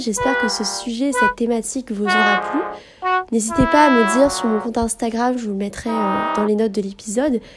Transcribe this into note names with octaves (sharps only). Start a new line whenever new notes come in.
A#2 G3 B4
B4
D3 F3 G#3 F#4
F#4
E4
A#2 F#3
C3 E3 G3 D#4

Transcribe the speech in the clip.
J'espère que ce sujet, cette thématique vous aura plu. N'hésitez pas à me dire sur mon compte Instagram, je vous le mettrai euh, dans les notes de l'épisode,